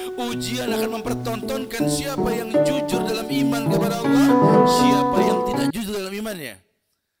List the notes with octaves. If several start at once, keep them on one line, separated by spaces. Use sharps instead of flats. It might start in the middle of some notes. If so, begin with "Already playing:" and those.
Already playing: F#4
B2
A3
B2
A3
D3
F#3 A3
D3 D4
F#3 A3
C#3
E3 G3
C#3 C#4
B3
E3 G3
A3
B3
C#3 B3
F#3 A3 B3
C#3 C#4